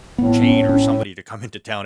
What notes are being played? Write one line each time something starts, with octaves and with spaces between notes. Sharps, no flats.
A2 B3
C#4
C#4